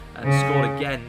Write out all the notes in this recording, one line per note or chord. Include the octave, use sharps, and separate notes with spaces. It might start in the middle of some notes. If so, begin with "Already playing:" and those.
C#3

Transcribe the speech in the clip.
uh, scored again.